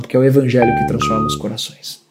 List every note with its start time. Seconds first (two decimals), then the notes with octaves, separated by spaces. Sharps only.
0.62 D2 G5
1.02 D#6